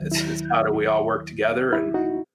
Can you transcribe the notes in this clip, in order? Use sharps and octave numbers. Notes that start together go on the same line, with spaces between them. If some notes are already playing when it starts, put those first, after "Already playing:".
Already playing: D#2 D#3 F#3
E4
E4
D#4 F#4